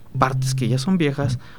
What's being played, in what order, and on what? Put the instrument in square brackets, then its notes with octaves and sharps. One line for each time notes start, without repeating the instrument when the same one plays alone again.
[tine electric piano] C3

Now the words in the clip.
partes que ya son viejas,